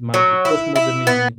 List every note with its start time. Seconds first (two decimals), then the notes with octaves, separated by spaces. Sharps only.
0.14 F#3
0.45 E4
0.76 E4
1.07 B3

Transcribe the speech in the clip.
might be postmodernism. It